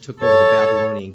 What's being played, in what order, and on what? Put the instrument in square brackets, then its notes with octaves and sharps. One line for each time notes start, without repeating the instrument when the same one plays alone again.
[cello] A4 C#5